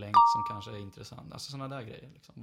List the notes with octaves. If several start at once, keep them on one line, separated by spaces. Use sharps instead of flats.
A#5 D6